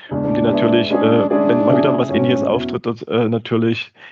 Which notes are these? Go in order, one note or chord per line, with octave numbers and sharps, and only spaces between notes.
E2 C#3 G#3 C#4 D4
G#3 B3 E4
G#3 C#4 D4 G#4
G#3 C#4 D4 E4 G#4 D5
C#3 F#3 A3 E4 G#4
G#2 F#3 A3 C#4 D4
E2 B2 F#3 C#4 E4